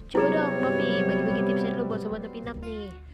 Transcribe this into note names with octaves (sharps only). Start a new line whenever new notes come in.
C3 F#3 G3 B3 E4 G#4 C#5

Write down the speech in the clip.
Coba dong Nopi, bagi-bagi tipsnya dulu buat Sobat Nopinap nih